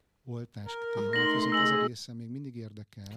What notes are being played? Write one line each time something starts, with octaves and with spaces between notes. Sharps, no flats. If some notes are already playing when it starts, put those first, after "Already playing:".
A#4
A3 D#4 C6 A#6 F#7
G#4 D#5 E6 F#7